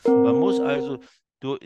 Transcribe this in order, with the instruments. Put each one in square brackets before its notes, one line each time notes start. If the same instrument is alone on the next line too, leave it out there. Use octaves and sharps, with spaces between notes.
[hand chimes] C4 A#4